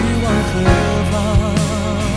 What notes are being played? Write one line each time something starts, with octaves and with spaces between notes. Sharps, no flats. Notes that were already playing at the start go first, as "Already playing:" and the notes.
Already playing: F2 C#3 F3
F2 C#3 F3 G#3
F2 C#3 F3 G#3 C#4 F4